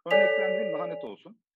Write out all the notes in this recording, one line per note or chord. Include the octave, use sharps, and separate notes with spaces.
A4 C#5 D5 G#5 B6 F7